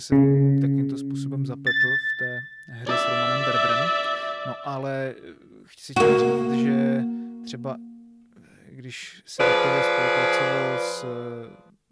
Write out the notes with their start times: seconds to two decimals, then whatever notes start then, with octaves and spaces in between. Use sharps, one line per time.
0.12 C#3
1.67 A6
2.86 D5 E5
5.96 A#3 F#4
9.39 F3 G#4 B4 C5 D5